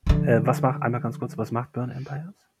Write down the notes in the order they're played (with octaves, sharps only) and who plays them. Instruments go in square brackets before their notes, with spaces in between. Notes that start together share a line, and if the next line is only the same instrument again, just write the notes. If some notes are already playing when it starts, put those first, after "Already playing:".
[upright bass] D3 F3